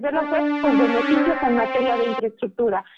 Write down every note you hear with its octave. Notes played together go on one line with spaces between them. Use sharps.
D4
C#4
C4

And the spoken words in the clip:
de la SEP pues beneficios en materia de infraestructura.